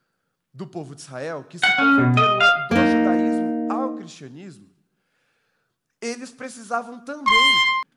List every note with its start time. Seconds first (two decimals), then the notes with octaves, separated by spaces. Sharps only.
1.63 F#5
1.78 C#4
1.98 B2
2.17 D#5
2.40 F5
2.71 A#3 D#4
7.27 C6